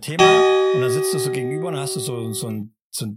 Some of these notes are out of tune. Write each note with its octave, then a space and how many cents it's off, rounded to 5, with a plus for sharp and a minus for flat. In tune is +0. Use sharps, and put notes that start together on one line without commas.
F#4 +45 D#5 -15 G#5 +0